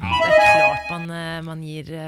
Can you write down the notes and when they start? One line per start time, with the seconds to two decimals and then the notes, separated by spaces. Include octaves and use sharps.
0.12 B5
0.21 E5
0.29 D#5
0.38 G#5